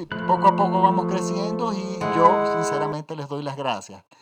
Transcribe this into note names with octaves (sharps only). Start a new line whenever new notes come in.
F3 A3 B5 F#6
G#3 E4 F#5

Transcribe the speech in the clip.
poco a poco vamos creciendo y yo sinceramente les doy las gracias.